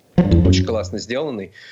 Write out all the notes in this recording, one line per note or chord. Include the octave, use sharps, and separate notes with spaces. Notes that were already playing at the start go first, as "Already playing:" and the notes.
F3
G2
E2
F3
F#2